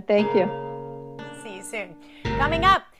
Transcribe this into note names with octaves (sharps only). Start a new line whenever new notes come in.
C#3 A#3 F5
D4
G1 A2 C3 A#4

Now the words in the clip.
Thank you. See you soon. Coming up.